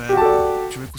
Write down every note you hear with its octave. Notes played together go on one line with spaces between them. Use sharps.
F#4 G4 A4 D5 A5